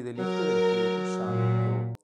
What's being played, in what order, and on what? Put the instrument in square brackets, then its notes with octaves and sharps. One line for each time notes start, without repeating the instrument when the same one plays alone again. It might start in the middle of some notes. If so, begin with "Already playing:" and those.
[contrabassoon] F#3 [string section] A#4
[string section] A#2